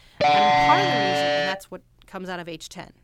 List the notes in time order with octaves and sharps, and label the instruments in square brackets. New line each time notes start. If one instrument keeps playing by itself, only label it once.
[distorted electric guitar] D5 F#5